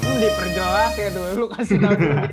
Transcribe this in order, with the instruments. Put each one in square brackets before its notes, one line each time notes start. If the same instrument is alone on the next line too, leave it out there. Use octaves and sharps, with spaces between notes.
[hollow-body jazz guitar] C#2 [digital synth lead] D#5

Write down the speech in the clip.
Hmm, diperjelas ya tuh lu kasih tahu